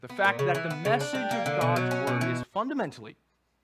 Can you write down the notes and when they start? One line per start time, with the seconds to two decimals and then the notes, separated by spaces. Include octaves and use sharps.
0.09 B3
0.25 A#2
0.39 C#3
0.55 E3
0.70 B3
0.85 C#3
1.00 D4
1.15 G3
1.31 A#3
1.46 D3
1.61 B2
1.76 F#3
1.91 C#4
2.07 B2
2.21 E3